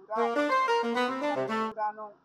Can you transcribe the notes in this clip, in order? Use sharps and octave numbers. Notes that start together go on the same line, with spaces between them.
A#3
D4
C5
A#4
A#3
B3
C4
D4
C3
A3